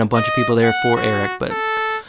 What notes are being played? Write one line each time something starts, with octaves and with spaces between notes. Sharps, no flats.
D#5
F#5
F#4
A4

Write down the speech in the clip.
a bunch of people there for Eric, but